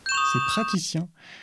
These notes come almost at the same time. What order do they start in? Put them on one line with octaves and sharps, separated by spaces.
G6 E7 C#6 F7 D#6